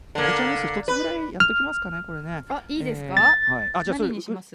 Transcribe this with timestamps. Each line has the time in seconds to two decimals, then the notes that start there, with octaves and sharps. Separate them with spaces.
0.15 D3 A#3
0.88 B4
1.40 F6
3.17 A6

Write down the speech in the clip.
カルチャーニュース一つぐらいやっておきますかねこれね。あいいですか、えーはい。あじゃあそれ何にします？